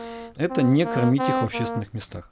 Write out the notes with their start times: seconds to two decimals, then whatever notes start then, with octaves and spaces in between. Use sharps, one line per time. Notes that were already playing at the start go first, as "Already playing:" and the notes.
Already playing: A#3
0.50 C4
0.85 A#3
1.19 C4
1.53 A#3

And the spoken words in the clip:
это не кормить их в общественных местах.